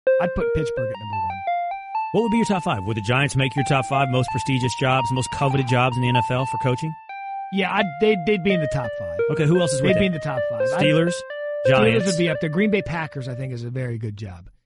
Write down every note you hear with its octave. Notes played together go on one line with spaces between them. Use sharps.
C5
A#4
C5
A#5
A5
G5
F5
G5
A5
A#5
A5
G5
F5
A5
A#5
A#5
A#5
A5
G5
A5
A#5
A5
A5
G5
F5
D#5
D5
A#4
C5
D#5
D#5
D5
C5
C5
C5
D5
C5
D5
C5
D5